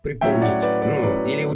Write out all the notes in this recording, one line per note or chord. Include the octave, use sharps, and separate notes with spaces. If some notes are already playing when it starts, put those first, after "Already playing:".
A2 F#3 C#4 E5 G5
D5 F#5
B4 D5
B4 D5
A2 F#3 C#4 B4 D5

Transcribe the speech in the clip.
припомнить? Ну, или у